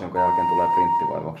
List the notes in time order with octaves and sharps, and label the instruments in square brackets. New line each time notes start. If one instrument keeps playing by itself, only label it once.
[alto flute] A#5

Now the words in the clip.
jonka jälkeen tulee printti vai onko